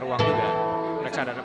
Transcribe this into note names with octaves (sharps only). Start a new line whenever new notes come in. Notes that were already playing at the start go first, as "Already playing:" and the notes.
E3 A4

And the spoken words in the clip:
uang juga reksadana